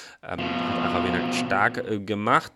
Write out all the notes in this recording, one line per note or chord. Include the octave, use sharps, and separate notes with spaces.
B2 F3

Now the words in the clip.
Ähm, hat Aravena stark äh, gemacht.